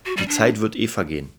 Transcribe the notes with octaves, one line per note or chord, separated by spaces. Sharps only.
F#4
G3
D4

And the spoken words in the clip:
die Zeit wird eh vergehen.